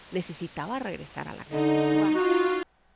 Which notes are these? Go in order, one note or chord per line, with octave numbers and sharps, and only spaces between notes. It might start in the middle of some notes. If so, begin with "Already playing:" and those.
D3 D#4
F4 F#4